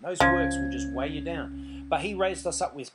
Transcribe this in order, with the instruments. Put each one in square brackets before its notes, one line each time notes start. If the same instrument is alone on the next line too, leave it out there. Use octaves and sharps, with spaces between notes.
[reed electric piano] C#2 C#4 G#6 [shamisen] F3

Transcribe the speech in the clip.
Those works will just weigh you down. But He raised us up with